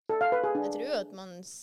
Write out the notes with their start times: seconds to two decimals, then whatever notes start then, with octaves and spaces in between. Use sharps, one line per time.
0.09 A4
0.21 F5
0.32 B4
0.44 G#4
0.55 D4